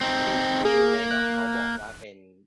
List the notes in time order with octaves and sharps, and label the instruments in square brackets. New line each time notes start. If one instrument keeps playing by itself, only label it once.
[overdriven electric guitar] C4 D#4
[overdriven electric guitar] A#3 [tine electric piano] G#4
[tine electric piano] F#6